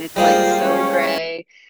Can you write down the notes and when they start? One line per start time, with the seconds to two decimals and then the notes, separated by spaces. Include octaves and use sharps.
0.16 G3 G#3 A#3 F4 C5
0.62 C#4 C#5